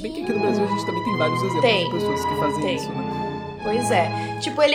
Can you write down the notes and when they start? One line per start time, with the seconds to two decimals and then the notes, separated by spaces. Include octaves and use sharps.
0.22 A2 E3 G#3 G#5
0.65 B5
1.07 B2 G#3 C6
1.49 B5
1.90 F2 D3 G#3 B5
2.74 F2 D3 G#3 A5
3.58 A2 E3 G#3 G#5
4.00 G#5